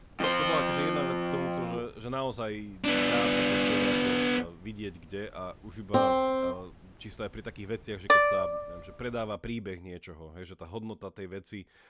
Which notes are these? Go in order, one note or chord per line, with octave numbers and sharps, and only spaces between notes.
F2 C5
B3 D4
C4
D5